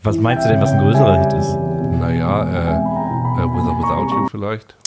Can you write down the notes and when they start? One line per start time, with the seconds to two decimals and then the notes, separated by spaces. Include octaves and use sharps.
0.07 E3
0.30 G5
0.36 E5
0.51 C#3
0.65 G5
0.94 G3 E5 G#5
1.37 E2
1.81 B2
2.24 G#3
2.56 G5
2.67 G#3 E5 G#5
2.85 B5
2.96 G5 A#5
3.11 B2
3.25 G#5 B5
3.54 A#3 G#5 B5
3.83 A#5 C#6
3.98 G3
4.12 A#5 C#6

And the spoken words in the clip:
Was meinst du denn, was ein größerer Hit ist? naja, äh, äh, With or Without You vielleicht.